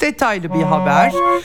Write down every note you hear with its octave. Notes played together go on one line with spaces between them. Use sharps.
F#3
F5
F4 C#5 C#6